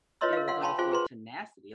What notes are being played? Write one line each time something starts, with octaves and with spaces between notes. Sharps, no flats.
F4 B4 C#5 D#5 C6 E6
A#4 F5
F5 F#5 C6
D4 G5 A5 B5 C6
F4 G#4 C5 G#5 C6
G#4 B4 C6